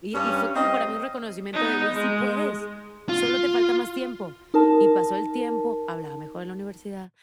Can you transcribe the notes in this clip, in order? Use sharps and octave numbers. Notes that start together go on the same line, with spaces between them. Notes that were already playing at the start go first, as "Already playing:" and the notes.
G2 C#4
C4 D#5
B3 D#4
G#3
F4
D#4 A#4 A5